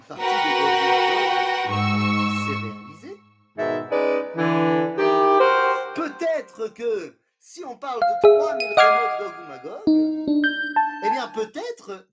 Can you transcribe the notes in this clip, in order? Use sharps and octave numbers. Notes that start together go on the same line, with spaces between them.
F#4 A#4 B4 F#5 G5
G#2 C#6 E6
G#2 B2 D#3 E5
G#3 C#4 D#4 B4 D5
D3 E3
D#3 E4 G4
F#4 G4 A#4 C5
F5
G#4 E5
D#7
D#5 F#5 D6 F6 G#6 C7
D#4
D4
G6
A5
G#5